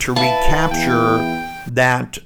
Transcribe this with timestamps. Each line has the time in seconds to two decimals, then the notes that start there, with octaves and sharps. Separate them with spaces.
0.16 E4 B4 E5 F5 A5
0.71 E2 G5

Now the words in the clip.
to recapture that